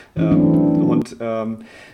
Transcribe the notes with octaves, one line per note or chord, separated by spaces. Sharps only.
E3 C#4 E4
E3 F#3 A3 C4 D4
D4
F#3